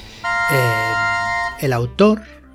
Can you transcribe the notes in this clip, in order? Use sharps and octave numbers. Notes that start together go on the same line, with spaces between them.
F5 A#5 C6 F6